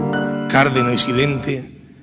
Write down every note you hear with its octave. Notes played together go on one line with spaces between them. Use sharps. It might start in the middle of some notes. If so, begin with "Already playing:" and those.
Already playing: D3 G3 A#3
F#6
E6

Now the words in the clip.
cárdeno y silente,